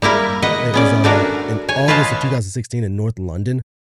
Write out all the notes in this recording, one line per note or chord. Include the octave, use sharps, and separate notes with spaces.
G3 A#3 E4 A#4
B4 D#5 F#5
B3 C#4 D5
A3 D4 F#4 A#4
C#5 G#5
F4 B4 C#5 D#5 F5 A5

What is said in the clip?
It was uh in August of 2016 in North London.